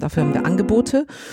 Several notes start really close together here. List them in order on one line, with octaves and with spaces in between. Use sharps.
B3 F4 G#3 C#4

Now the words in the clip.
Dafür haben wir Angebote Angebote.